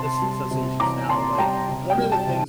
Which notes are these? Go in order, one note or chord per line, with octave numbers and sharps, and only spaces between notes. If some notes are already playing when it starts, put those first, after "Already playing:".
Already playing: C3 A5 C6
G3
C3
E3 A#5 D6
C3 A5 C6
G3 G5 A#5
C3
G5
G3
A5
C3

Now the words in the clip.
this is associations now, like one of the things